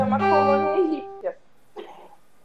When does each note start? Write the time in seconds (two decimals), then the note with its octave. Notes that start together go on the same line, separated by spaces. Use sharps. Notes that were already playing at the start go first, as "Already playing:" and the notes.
Already playing: G#2 G#3
0.19 G4